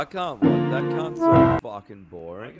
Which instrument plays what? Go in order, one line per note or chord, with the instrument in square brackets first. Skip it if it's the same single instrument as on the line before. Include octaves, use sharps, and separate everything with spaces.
[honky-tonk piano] D3 F3 A#3
[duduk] E4
[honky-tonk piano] F1 C2 C4